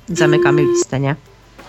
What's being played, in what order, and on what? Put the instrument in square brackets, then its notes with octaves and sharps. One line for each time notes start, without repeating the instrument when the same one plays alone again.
[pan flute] F4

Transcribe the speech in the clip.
Zamykamy listę, nie?